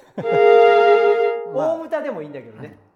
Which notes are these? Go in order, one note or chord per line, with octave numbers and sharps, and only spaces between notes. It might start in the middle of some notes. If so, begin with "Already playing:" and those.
G#4 A#4 F5